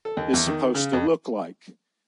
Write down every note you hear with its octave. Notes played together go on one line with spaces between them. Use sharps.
A4
D#2
E2
D#3
C#3
F2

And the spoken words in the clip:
is supposed to look like.